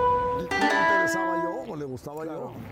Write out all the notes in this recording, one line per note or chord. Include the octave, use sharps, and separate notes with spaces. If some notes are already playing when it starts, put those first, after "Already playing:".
Already playing: B4
G4
D4
E4